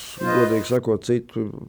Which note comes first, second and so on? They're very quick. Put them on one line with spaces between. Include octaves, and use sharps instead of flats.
C5 F4 D#5 B4